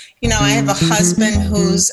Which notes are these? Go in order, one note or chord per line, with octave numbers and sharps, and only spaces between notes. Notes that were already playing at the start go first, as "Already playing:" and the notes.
D#1
C#3
E3
F3
A3
E2
F3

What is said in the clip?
you know, I have a husband who's